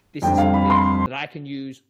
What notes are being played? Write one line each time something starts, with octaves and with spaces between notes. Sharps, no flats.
F2 D3 G3 C4 G5
F5
B5
C6